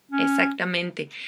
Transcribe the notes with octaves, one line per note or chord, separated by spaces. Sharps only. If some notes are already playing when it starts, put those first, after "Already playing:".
C#4